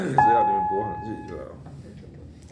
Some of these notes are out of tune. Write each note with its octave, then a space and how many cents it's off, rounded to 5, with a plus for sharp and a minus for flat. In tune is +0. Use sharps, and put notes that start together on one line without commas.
G#5 +25